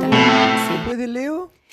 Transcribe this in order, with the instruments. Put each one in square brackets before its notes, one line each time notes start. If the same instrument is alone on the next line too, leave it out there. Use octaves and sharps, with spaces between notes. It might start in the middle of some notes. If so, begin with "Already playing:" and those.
Already playing: [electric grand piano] C4
[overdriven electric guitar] B2 [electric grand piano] A3
[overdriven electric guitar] A2